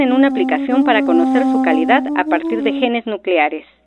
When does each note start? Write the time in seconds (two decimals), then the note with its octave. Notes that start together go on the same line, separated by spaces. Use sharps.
0.05 C#4
0.31 C4
0.57 C#4
0.69 C#4
0.82 D4
0.93 C#4
1.07 C4
2.08 D4
2.25 D#4
2.41 E4
2.59 C#4